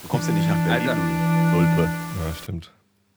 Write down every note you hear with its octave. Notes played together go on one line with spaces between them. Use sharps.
E3 D4